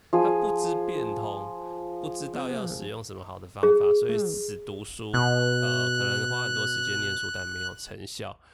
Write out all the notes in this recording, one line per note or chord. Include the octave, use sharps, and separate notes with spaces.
F3 G#4
G#4
B2 F#6